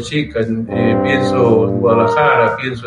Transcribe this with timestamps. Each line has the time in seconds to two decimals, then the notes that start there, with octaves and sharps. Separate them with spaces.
0.69 G2 C4
1.88 A#4